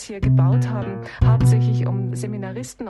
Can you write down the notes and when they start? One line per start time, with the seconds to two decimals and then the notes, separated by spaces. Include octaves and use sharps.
0.22 C3
0.52 B2
0.81 A#2
1.21 B2
1.40 B2